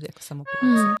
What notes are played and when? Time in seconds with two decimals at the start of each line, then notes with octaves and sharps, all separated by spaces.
0.47 C#5
0.72 D#5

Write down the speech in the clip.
jako samoplác. Hmm.